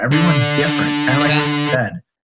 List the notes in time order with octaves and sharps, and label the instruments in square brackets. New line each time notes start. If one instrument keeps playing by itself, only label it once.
[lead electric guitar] D3 D4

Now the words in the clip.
Everyone's different, kind of yeah. like you said.